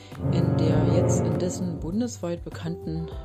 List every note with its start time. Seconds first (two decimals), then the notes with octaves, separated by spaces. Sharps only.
0.20 F2 A#2 C#3 F3 F#3